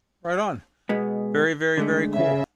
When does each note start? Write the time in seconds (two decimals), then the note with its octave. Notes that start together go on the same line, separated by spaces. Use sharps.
0.89 B2 G#3 B3
1.77 D3 G#3 A3
2.13 C#3 E5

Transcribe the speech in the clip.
Right on. Very, very, very cool.